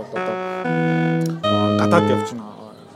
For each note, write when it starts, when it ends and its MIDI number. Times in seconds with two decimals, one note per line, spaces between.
0.16 0.62 54
0.65 1.37 52
0.65 1.31 59
1.44 2.19 44
1.44 1.93 75
1.97 2.27 69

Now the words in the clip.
бол одоо гадаад явчихна